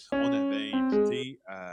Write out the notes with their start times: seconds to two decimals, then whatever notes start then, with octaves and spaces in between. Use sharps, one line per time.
0.12 C#4
0.73 C4
0.92 G#3